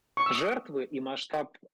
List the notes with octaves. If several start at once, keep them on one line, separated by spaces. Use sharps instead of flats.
C#6
E6
D#6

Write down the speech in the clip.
жертвы и масштаб